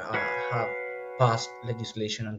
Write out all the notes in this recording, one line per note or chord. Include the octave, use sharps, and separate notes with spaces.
F#4 B4 C#5 F5 G#5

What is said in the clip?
uh, have passed legislation on